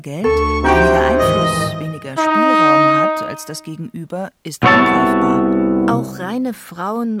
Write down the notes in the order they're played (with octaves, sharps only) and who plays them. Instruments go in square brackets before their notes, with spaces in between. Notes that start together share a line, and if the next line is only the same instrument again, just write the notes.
[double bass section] D2 [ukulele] A4 [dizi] C#6
[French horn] C3 [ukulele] D#4 F#4 G4 [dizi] G5
[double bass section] G#2 D#3 E3 [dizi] D#5
[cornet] D#4
[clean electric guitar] C2 B3 F#4 C#5 E5 A5